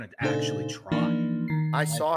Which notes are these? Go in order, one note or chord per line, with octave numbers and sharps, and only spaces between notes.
A#2 C#3 D4 D#4 A4 C5
E3 F3 A#3 D4 D#4
D#3 C7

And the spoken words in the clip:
to actually try. I saw